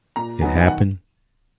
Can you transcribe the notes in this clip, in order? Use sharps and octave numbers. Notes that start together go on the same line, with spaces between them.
A#2 A#5
F#3 B3 D#4 G#5
G#5
D#3 F#5